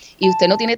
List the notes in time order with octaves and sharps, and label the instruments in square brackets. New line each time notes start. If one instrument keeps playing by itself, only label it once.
[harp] A5